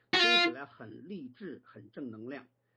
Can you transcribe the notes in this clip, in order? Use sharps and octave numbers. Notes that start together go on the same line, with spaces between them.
F#4
F4